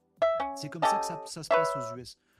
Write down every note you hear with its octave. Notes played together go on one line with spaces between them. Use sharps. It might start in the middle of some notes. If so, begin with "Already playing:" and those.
E5
C#4
C#4 G4 A4 D#5
B4 C#5 E5